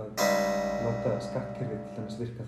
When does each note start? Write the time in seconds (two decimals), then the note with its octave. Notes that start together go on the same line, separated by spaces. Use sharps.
0.18 C#2 G3 D#4 B4 C5 G#5